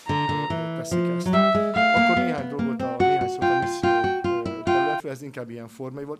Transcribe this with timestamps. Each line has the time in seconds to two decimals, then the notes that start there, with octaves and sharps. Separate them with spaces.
0.08 D3 A#5
0.29 D3
0.50 E3
0.91 F3
1.26 F#3
1.33 G3 E5
1.54 G#3
1.75 A3 F5
1.97 A#3
2.16 B3
2.38 B3
2.59 A#3
2.79 C4
3.00 F#4 F#5
3.21 F#4
3.42 F4 G5
3.62 F4
3.83 F4 G5
4.04 F#4
4.24 F4
4.46 E4
4.67 F4 G5